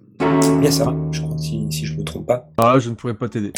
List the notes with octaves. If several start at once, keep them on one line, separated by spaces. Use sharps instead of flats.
D#2 C#4 F#4 A4 E5 A#5